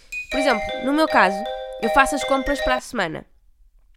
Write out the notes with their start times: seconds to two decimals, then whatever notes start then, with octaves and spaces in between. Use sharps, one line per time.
0.12 D#7
0.31 D#5 G5 D7
0.50 C7
0.69 C5
1.08 D#5 G5
1.46 C5
1.83 D#5 G5
2.21 C5 C7
2.47 A#6
2.59 D#5 G5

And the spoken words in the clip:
por exemplo, no meu caso, eu faço as compras para a semana.